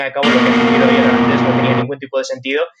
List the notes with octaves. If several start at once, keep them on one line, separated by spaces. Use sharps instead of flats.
B2 A#3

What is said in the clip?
y al cabo lo que ha sufrido hoy el holandés no tenía ningún tipo de sentido